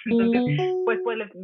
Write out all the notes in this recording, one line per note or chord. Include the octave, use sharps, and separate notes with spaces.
A#3
A#3
B3
D3
F#4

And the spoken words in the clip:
Entonces, pues, pues le,